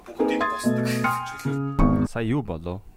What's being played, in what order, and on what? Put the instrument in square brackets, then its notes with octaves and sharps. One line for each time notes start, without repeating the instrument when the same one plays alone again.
[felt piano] A#3 C4 D#4 G#4 B4
C6 D#6 G#6 A6
B2 A3
G5 G#5 C6 D#6 F6 C#7
C#3
G#1 E2 C#6